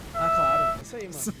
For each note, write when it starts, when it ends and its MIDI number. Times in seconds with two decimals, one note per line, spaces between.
0.16 0.73 76